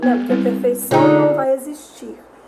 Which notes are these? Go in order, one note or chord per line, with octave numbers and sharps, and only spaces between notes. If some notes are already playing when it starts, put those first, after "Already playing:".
B3
G3 C4 E4
D3 D#4 F4 G#4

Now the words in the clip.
Né? Porque a perfeição não vai existir.